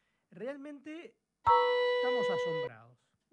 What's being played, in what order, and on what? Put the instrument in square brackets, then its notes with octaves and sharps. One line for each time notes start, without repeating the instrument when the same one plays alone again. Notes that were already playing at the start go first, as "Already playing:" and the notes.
[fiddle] B4 [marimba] A#5 C#6 E6